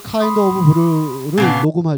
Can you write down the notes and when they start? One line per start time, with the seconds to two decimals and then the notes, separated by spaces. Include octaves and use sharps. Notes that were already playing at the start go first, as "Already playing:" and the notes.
0.20 B5 C6 D#6
1.38 A#2 C#3 B3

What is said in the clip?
Kind of Blue를 녹음할